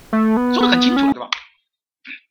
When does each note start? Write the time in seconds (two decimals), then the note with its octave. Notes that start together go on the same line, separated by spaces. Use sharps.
0.13 A3
0.37 B3
0.60 B3
0.96 C#4